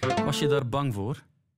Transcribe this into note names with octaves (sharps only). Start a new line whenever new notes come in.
C3
F4
A3